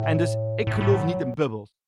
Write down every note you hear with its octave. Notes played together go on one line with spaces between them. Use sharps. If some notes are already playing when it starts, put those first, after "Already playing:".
Already playing: A2
A2
A2
F#3